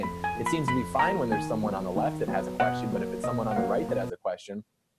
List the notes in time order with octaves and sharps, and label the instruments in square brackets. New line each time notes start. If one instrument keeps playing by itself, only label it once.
[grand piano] F2 [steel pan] B5
[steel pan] G#5
[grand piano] F3 A#3
[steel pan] B5
[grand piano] F2 [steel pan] B5
[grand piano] F3 A#3 [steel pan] A#5
[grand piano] D#3 [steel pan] G#5
[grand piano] F#3 B3
D#3
F#3 B3
[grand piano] B2 [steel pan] F#5
[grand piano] F#3 A#3
[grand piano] B2 [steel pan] D#5
[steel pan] F#5
[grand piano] F#3 A#3 [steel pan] F5
[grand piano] B2